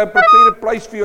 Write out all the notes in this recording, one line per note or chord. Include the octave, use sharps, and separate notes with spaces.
F#5
E5
D#6